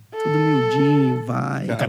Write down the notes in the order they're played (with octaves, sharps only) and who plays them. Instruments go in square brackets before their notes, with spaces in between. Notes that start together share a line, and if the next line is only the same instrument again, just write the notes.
[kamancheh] A4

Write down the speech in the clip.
todo miudinho, vai, Caraca.